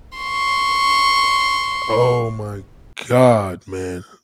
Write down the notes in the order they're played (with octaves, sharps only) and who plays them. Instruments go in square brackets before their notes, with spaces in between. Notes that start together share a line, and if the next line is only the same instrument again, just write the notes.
[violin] C6 C#6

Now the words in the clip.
Oh my God, man.